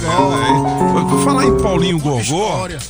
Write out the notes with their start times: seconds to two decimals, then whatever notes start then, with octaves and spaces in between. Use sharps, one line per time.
0.08 C6
0.18 C#3 A#5
0.34 C6
0.42 A5
0.49 C#3 A#5
0.65 F#5
0.80 F#3 A5
1.11 C#3 C6
1.42 C3 C#6
1.73 C3